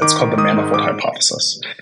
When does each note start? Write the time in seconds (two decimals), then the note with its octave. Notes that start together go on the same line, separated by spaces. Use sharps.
0.02 D#3 D6
0.20 D#3
0.38 D#3 D#6
0.57 G#2
0.74 G#2 D6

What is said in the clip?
It's called the manifold hypothesis.